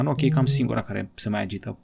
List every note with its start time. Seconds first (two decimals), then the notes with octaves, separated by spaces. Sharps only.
0.18 D#3
0.41 C#3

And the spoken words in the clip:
Nokia e cam singura care se mai agită.